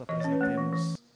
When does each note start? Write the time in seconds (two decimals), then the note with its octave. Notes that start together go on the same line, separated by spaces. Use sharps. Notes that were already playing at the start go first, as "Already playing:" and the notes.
0.09 E3 D#5
0.20 C#4 C#5
0.32 B4
0.41 A3 C#5
0.57 E3
0.73 E3